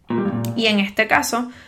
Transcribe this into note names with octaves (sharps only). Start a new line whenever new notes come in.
A#2
G3
G2
A#2